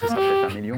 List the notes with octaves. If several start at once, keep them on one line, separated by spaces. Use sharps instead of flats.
A#4
A#3
G4